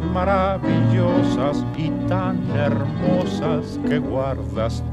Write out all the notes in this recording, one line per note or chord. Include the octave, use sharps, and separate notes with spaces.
B2
G3 B3
B2
G3 B3
G3
B3 D4
G3
B3 D4
A#2
F#3 B3
A#2
F#3 B3
A2
E3 G3 A#3 D#4
A2
E3 G3 A#3 D#4
G3
B3 E4 A4
G3
B3 E4 A4